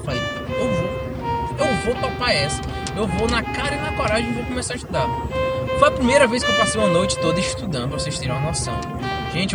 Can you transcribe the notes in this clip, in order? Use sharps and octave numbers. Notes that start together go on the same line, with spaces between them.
D5
C5
A#4
G4
G4
G4
G4
G#4
G#4
A#4
C5
C5
A#4
D5
C5
C5
C5
G#4
F4
G4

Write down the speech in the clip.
falei, eu vou, eu vou topar essa. Eu vou na cara e na coragem e vou começar a estudar. Foi a primeira vez que eu passei uma noite toda estudando, pra vocês terem uma noção. Gente,